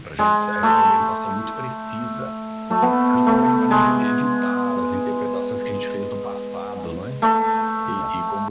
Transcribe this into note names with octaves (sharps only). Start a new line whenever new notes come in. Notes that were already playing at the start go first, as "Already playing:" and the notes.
G#3
A3
A3
B3
A3
G#3
A3